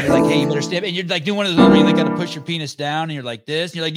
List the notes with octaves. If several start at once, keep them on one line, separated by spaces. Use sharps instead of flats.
E3 A3 D4
E3 G3 A#3 D4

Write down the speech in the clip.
you're like, hey, you better stand and you're like doing one of those ones where you like got to push your penis down and you're like this and you're like,